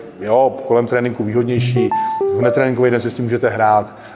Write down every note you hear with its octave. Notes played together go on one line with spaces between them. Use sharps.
B2
F#4
A5
G4
D5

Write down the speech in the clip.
jo, kolem tréninku výhodnější, v netréninkový den si s tím můžete hrát,